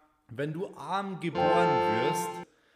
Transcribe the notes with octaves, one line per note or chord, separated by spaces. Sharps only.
F3 A4 C5 G5